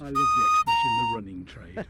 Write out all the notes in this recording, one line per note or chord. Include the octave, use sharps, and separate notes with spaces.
D#6
A#5